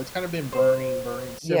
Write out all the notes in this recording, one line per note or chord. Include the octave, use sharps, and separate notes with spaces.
C5